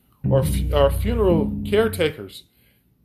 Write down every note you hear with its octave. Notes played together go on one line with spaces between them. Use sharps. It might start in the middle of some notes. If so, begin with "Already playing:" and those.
D#1 C3 G3 D4
B1 F#2 D#3
F#1 D#3 G#3 C#4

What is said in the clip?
or, or funeral caretakers